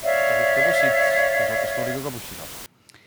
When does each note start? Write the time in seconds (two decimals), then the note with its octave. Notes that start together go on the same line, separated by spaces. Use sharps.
0.02 C#5 D5 E5 F5